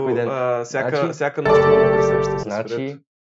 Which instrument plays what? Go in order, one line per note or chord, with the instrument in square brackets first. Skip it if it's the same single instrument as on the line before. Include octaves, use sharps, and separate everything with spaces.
[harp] F#1 [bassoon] A3 [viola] G4 [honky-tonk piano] A4 D5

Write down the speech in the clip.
ден. а, всяка, Значи- всяка нощ има мокри сънища с значи, Фирето.